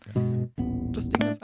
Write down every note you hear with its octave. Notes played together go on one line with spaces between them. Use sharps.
G2 B2 G#3 B3
D#1 A1 B3
A2 A3 A#3 D4